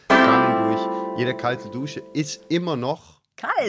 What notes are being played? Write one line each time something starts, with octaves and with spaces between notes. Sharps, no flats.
G3 A3 C4 E4 F4 G4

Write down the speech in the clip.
Gang durch, jede kalte Dusche ist immer noch Kalt.